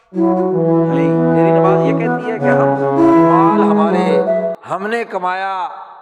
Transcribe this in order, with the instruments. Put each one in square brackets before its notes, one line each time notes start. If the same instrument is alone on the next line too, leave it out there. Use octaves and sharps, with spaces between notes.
[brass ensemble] F#3 [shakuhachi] E4
[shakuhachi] E4
F#4
[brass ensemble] E3
[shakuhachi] E4
C#4
B3
F#4
C#4
B3
B3
[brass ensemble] C#3 [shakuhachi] B3
[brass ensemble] C#3 [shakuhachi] C#4
[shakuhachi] E4
[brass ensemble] E3
G#3
[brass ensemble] F#3 [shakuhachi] G#4
[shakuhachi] B4
E5